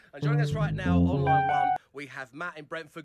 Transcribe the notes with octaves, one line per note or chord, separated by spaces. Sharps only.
D3
G#1
F2
C#3
G5
F#5